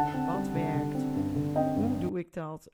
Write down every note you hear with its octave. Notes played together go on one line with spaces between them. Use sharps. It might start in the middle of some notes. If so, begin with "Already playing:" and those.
Already playing: D3 F#5 A5
C4
G3
D3
D3
C4
G2
D3
C4 D#5 G5
G2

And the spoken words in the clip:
Wat werkt? Hoe doe ik dat?